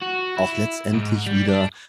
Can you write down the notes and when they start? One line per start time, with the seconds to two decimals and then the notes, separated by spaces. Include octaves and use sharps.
0.02 F#4
0.37 E4
0.93 G#2
1.26 G3
1.48 D4